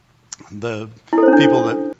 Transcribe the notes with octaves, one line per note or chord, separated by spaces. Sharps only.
E4
A4
C5
C#4
D4